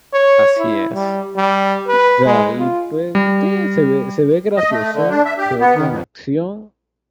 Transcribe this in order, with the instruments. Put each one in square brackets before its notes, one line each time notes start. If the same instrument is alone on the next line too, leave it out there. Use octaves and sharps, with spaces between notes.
[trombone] C#5
E4
G3
G3
B4
G#3
F4
[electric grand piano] G3
[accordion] D#5
A3
D3
D4
E5
G4
B3
D#3
F2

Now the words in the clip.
Así es. O sea, y pues sí, se ve, se ve gracioso, se ve con acción